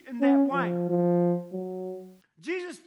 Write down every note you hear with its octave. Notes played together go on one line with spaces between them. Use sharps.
C#4
F3
F3
F#3